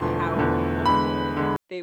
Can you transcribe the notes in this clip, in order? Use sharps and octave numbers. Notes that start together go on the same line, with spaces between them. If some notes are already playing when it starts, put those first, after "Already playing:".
Already playing: E1 E2 D3 F3 A3 C6
E1 E2 D3 F3 A3
E2 D3 G#3 B5
D3 G#3